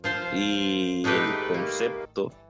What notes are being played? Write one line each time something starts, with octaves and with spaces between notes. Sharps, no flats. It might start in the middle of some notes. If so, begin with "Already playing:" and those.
F3 F4 C5
G#3 A3 D#4 G4 B4
A#3